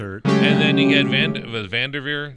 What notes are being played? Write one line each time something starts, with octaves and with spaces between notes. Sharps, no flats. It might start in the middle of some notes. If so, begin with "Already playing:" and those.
C#3 F#3 G#3 A3 C#4 G4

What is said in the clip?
hurt. and yeah. then he got Van was Vanderveer.